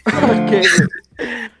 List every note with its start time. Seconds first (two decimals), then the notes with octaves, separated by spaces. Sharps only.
0.13 D3
0.18 F#3
0.22 A3
0.27 F3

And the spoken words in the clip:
¿Por qué, güey?